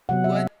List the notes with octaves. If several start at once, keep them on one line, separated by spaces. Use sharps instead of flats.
C3 F#3 B3 F#5
E5